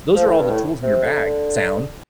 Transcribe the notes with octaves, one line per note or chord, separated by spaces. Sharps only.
F3
A2
G2
A2
C3
D3